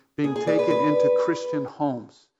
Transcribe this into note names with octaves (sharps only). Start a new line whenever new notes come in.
G#4
G#4
D5
B4
B4